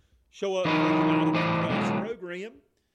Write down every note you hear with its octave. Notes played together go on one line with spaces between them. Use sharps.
E3 F#3 D#4 A#4 B4 D#5
A2 E3 C5 D5 D#5
B2 D3 F#3 G#3